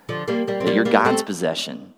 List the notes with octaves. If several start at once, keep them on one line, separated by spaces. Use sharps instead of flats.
D3 F3
G3 A#3
G3 A#3
C4
G3 A#3
G3 A#3
A3 C4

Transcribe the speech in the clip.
that you're God's possession,